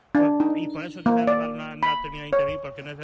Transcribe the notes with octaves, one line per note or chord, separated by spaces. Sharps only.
D4
D#4
A#3
D5
B5
C#5